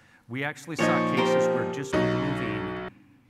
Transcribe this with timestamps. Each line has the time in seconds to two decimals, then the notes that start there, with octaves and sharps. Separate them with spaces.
0.79 A#2 F3 D#4 C#5
1.17 G4 A#4 C5
1.93 B1 F#3 D#4